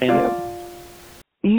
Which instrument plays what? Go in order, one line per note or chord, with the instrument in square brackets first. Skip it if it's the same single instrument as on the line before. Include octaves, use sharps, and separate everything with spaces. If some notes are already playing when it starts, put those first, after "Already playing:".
[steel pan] F4 D5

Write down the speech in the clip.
Thank that? you.